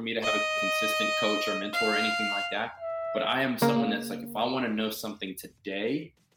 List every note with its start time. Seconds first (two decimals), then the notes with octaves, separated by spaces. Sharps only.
0.23 D#5
1.73 F5
2.80 E5
3.62 C#3 A#3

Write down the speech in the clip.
me to have a consistent coach or mentor or anything like that. But I am someone that's like, if I want to know something today,